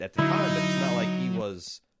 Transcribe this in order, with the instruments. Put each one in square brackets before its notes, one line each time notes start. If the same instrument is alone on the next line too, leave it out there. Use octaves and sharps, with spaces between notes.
[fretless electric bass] D3 [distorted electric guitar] F#3 [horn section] D#4 [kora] E4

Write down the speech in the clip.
at the time, but it's not like he was